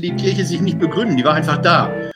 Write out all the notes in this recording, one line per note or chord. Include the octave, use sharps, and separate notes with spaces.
C3 G#3 F4 G4
A2 E3 C#4
E4 G4 A4 A#4 E5
E4 F4 D#5 F5
C2 E3 G3 D4 B4 D5
E4 A4 A#4 D5